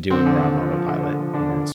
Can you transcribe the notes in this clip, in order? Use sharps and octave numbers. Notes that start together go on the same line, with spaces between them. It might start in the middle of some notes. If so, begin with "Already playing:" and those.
D3 C4
D3
D3
F3
F3
D3
D3
F3
D3 D4
D3